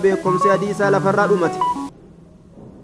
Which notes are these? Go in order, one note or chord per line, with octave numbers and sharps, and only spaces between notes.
E4
D#3
C#5
E3
E2
D3
C#2
F3
F#4
B5
C#4